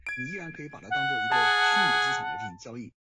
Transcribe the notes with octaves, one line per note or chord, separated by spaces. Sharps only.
G#6 D7
F#5
G#4 A5